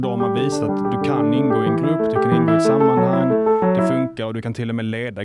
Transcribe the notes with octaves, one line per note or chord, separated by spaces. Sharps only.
G3
G4
D3
D4
G3
G4
D3
D4
A3
G4
E3
E4
A3
G4
E3
E4
A3
A4
F#3
E4
A3
A4
F#3
E4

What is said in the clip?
då har man visat att du kan ingå i en grupp, du kan ingå i ett sammanhang, det funkar och du kan till och med leda